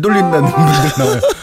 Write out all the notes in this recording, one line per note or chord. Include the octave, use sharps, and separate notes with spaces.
G4
C4
B4
F4
G4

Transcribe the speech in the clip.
돌린다는 분들 나와요.